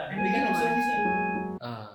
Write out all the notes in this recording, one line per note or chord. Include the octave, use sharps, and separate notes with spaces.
A#3 G#5
B3
A#3
G#3
F#3
G#3
F#3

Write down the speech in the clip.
Yang Dan bikin kan opsi sih? Ah.